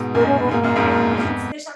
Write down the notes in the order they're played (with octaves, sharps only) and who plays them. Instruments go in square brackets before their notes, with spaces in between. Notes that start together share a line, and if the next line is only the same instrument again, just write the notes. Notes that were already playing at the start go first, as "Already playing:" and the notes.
Already playing: [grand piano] G#2 B2
[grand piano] F#2 A#2 [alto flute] A#4
[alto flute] C#4
B3
[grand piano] G#2 B2 [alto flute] A#3
[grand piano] F#2 A#2
F2 G#2
F#2
[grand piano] F#2 [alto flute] A#3
[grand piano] F2 G#2 [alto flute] B3